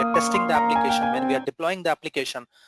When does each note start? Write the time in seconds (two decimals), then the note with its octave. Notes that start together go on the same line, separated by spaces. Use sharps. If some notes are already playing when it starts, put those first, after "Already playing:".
Already playing: A#3 D#6
0.14 C#6
0.34 C6
0.55 A#5
0.75 G#5
0.89 G5
1.03 G#5
1.16 C4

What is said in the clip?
are testing the application when we are deploying the application